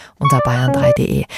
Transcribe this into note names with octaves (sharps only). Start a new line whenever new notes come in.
C#6
D5
F#6
C#4
D5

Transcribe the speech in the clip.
unter bayern3.de.